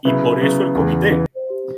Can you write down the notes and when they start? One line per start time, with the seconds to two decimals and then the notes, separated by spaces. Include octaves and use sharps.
0.05 C#3 F#3 B3 E4
0.40 C#3 F#3 B3 E4
0.75 E2 C#3 E3
1.10 C#3 E3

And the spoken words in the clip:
Y por eso el comité.